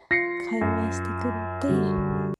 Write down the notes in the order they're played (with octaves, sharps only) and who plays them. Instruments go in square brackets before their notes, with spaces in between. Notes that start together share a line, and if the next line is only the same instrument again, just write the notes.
[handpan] F4 [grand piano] A#6 C7 C#7
[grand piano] F#2
[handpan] D3 G3 F#4